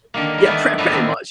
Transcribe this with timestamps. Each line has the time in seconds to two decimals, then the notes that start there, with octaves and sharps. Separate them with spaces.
0.14 D3 D#3 A#3
0.34 G3 A#4
0.45 D#3 E3 A3 B3 D5
0.78 A#2 E3 F3 G3 A3 B3
0.91 D#3 A3 C4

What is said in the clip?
Yeah, pretty, pretty much.